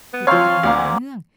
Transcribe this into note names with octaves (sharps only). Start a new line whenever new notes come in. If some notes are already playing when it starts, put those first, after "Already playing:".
B3
F3 C4 A#4 C#5 F5 C6
D2 A#3 D5 F#5